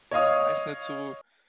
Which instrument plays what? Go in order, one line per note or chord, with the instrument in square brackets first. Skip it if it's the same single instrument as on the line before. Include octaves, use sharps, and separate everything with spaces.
[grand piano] C#5 D#5 F5 D#6